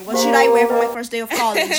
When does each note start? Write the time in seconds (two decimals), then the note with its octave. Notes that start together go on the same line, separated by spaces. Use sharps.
0.08 B3
0.13 A#3 G4 C5 F5 G#5
0.69 A#3 B4 D#5 G5